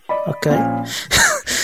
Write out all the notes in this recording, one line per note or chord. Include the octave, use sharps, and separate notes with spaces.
D5 D#5 B5
A#1 A#2 C#4